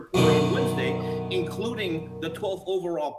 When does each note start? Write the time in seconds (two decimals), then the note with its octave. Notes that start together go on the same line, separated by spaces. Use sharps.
0.14 F#2 B2 D3 D#3